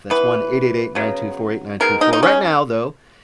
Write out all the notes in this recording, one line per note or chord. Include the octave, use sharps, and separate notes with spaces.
E3 B3 B4
C#3 F#3 B3
D#3 G#3 B3 A#4
D#4
D#4
C#4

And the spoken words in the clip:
That's 1 888 924 8924. Right now, though,